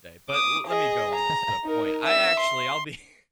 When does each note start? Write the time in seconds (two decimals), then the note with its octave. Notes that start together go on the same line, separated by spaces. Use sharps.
0.30 D6 D#6
0.67 G#4 D#5
1.15 A#5
1.64 D#4 A#4
2.05 E5 E6
2.40 C6